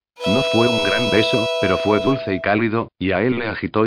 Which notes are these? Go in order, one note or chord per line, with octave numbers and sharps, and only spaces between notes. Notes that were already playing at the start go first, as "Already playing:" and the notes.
B4 E5